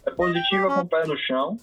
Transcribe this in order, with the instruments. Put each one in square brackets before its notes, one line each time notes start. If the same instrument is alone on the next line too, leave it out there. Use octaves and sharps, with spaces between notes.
[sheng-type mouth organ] D#5
G5
G4
C#4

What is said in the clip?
É positiva positiva com o pé no chão.